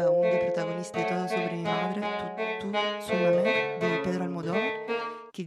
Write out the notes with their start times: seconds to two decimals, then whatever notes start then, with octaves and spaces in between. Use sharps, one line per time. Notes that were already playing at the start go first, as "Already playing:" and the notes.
Already playing: F3
0.22 A3
0.58 G#3
0.94 F#3 A3
1.30 A3
1.65 F#3 G#3
2.02 G#3
2.37 A3
2.74 G#3
3.09 F3 A3
3.33 D#3
3.45 A3
3.57 D3
3.81 C#3 A3
4.43 D3
4.53 D#3 A3
4.88 A#3